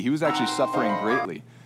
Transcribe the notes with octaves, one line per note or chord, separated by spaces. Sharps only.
C4 D#4 F#5 A#5 E6
C5 C6
A3 D4 D#4 C5 D#5 F5 F#5
B5
F5 D6 D#6 G#6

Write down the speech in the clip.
He was actually suffering greatly.